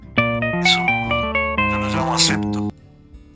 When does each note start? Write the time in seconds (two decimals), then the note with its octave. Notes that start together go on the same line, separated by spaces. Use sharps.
0.18 A#2 D5
0.42 D#5
0.53 F3
0.65 F#5
0.88 A#2 G5
1.11 D5
1.23 A3
1.35 C#5
1.58 G#2 C5
1.94 E3
2.29 G#2